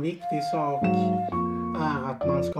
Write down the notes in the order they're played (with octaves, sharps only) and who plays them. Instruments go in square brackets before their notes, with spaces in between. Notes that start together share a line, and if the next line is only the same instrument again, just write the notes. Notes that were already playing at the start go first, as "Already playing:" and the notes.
[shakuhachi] F5
[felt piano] G#2 F#3 E7
[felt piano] F2 C#6 [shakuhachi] A#3
[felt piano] F2 D5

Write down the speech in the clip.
viktig sak är att man ska